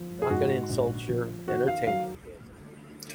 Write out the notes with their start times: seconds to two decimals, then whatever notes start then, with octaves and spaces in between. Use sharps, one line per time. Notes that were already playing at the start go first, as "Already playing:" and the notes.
Already playing: F3
0.22 G#4
0.30 G#2 F#4
0.69 A#1
1.09 F3
1.47 D#3 F#4
1.68 F5
1.87 F#3 F5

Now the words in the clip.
I'm not going to insult your entertainment.